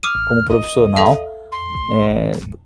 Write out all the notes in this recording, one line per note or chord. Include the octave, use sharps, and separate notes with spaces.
D6 D#6 F6 D#7
D#5
A4 E5 F5
C6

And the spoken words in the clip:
como profissional, é,